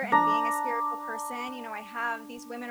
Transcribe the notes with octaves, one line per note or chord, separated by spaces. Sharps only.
D4 A#5